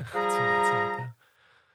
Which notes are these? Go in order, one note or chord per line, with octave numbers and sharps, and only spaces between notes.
F3 G3 G#4 A#5